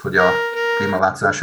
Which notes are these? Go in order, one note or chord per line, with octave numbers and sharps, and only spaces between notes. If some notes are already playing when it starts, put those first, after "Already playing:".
A#4
A#4